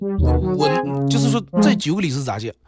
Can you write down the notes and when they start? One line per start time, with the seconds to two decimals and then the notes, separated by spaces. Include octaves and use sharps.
0.01 G3
0.18 D#2 B2
0.41 F#3
0.60 C4 G#4
0.83 C#3
1.53 F3 G#3